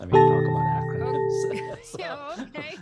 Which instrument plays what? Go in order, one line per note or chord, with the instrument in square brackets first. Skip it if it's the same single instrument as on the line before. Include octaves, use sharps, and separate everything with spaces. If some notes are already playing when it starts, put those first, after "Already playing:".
[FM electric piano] B2 D#3 G4 A4 A5 A#6